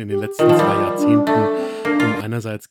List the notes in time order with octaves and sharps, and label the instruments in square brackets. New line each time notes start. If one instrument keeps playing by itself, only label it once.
[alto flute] G4
[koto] D#3 [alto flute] F4
[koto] F3
G3
[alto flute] D4
[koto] A3
[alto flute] C4
[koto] A#3 [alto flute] D4
[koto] F4